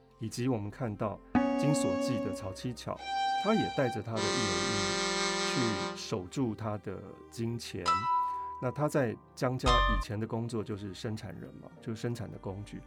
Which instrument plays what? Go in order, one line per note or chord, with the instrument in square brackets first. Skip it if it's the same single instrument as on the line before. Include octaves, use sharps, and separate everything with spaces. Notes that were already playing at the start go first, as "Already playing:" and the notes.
[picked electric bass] B3 C#4 [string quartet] C#5
[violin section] G5
[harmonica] F3 G3
[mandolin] B5 E6
[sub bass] F#1 [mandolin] D5 C6 D#6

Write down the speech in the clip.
以及我们看到金锁记的曹七巧。他也带着他的一儿一女去守住他的金钱。那他在江家以前的工作就是生产人嘛，就是生产的工具。